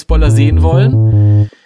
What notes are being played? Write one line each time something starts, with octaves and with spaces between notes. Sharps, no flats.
A1
A2
E2
C3
A2
G#2